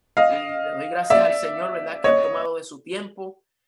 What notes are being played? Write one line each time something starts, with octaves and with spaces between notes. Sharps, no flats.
D#5 F5
D5 E5
C#5 D#5